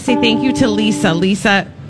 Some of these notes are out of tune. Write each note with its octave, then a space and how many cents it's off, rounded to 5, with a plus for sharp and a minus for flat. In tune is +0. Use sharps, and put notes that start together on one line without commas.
D4 +0 G4 +0 A5 -40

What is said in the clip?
say thank you to Lisa. Lisa